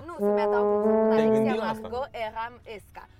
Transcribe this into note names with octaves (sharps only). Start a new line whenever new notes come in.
G#3
A3